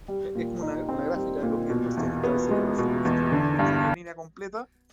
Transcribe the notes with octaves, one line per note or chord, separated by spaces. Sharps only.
G3
A#2
D#4
C4
G3
A#2
B2
E2
B3
G#3
B2
E2
D3
G2